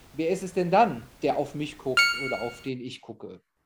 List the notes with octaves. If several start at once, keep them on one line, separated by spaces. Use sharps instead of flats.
F6 C#7